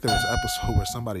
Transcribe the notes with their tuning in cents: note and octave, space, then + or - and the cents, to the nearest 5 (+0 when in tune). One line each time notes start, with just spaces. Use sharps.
F#5 -30